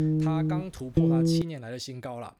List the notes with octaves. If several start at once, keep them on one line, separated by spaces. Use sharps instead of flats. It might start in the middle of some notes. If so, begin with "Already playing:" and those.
Already playing: D#3
E3